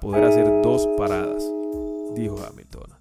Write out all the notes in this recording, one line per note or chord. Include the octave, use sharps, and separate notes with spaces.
D#4 G#4 E5 G#5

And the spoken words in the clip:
poder hacer dos paradas, dijo Hamilton.